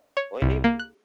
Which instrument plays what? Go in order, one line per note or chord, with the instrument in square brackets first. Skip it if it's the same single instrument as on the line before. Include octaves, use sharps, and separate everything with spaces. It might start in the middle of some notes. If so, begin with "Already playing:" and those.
[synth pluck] C#5
C2
A#3
F#6